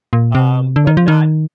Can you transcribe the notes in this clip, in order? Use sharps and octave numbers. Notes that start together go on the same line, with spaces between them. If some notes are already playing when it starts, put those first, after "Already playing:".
A#2
C3
D3
D#3
F3
D#3